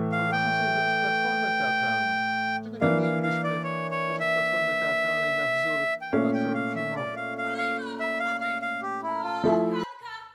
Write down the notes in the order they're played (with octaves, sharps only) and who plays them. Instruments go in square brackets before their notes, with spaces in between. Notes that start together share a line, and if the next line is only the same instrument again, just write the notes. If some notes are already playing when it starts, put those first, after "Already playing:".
Already playing: [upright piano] A2 E3 A3
[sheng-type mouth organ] F5
G5
[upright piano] E3 A#3 D4 [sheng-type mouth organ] F5
[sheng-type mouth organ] F5
F5
D5
C#5
C#5
E5
G5
[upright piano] A#2 A3 C#4 [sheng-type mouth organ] F5
[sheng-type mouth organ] G5
F5
E5
D5
F5
F5
F5
E5
F5
F5
F5
G4
E4
F4
[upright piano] F3 A3 E4